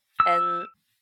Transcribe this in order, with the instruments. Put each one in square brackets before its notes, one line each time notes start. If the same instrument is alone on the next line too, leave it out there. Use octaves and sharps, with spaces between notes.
[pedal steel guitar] E6